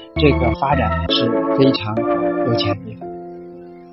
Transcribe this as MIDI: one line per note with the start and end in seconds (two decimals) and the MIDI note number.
0.16 0.54 39
0.16 0.54 64
0.16 0.54 85
0.73 1.06 40
0.73 1.06 76
0.73 1.06 82
1.09 1.76 61
1.09 1.76 64
1.09 1.76 69
1.09 1.76 73
1.97 2.73 62
1.97 2.73 65
1.97 2.73 74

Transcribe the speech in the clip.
这个发展是非常有潜力的。